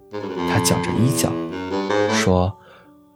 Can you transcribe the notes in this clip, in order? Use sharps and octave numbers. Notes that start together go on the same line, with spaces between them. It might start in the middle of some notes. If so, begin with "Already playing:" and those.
G#2
G2
F#2
F2
F2
E2
F#2
G2
G#2
A2